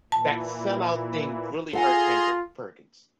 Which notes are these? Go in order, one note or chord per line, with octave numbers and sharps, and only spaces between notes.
A#2 E3 A5
F4 G#4 A4 F#5 G#5 A#5 C6